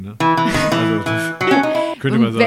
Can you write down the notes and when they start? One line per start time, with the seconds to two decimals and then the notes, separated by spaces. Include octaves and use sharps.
0.20 E3
0.37 E3
0.54 D#3
0.72 E3
1.06 E3
1.41 F#3
1.51 C#4
1.63 D#4
1.75 E4